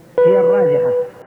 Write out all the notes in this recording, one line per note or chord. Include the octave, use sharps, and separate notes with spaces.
B4